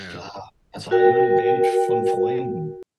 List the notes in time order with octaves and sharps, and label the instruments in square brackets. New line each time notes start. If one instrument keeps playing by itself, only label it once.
[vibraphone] F#4 A#4 G5